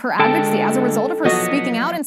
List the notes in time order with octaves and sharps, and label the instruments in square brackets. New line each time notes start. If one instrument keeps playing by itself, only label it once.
[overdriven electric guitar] D3 G#3 [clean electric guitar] A4 G5 A5
[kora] F3 F#3 D#5 [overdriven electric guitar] B3